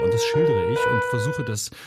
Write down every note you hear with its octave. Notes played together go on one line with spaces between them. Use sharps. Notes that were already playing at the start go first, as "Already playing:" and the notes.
Already playing: A#4
A#4
B4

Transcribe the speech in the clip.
Und das schildere ich und versuche das